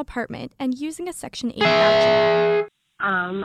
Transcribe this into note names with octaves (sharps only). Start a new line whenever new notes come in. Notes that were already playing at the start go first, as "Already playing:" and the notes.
G#4 E5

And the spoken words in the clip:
apartment and using a Section 8 voucher. Um,